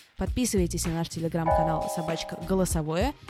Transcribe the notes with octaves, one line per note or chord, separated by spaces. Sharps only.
C#5 D#5 E5 G5 G#5 B5